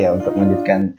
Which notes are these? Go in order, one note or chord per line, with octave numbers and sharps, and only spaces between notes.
D4
F4
D#4
D4 F4